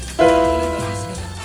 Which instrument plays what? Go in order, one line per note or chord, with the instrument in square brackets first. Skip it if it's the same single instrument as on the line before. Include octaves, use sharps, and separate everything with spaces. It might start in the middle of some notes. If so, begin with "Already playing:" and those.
[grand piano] E4 F4 B4